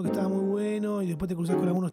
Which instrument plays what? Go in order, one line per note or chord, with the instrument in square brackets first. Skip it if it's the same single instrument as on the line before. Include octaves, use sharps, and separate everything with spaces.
[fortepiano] G#2 F#3 A3 C4 D#4
G#4
D#3 F#3 C#4 F#4